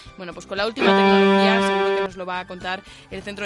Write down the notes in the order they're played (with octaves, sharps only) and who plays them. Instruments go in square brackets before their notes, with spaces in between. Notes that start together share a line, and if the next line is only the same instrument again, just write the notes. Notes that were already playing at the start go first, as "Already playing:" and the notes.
[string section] G3